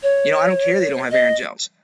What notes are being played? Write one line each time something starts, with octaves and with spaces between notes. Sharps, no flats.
C#5
D#5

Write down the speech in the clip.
You know I don't care they don't have Aaron Jones.